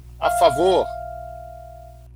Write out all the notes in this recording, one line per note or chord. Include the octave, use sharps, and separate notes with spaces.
E5 F5 F6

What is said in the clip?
a favor.